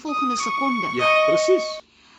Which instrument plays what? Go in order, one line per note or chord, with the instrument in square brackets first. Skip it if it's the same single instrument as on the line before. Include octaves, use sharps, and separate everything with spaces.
[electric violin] D#6
C#6
[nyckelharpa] D#5 [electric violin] C#6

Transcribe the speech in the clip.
volgende sekonde. ja presies